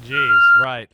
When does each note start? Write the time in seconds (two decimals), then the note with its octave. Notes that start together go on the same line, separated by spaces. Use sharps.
0.13 F6